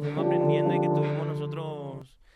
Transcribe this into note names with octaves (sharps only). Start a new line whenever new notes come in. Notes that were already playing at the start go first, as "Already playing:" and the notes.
Already playing: D3
F3 D4 G4
D3
F3 D4 G4
D3